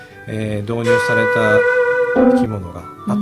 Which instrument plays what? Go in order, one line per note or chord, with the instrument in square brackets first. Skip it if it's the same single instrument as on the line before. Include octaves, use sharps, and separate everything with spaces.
[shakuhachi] B4
[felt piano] B3 C4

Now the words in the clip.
えー導入された生き物がうん。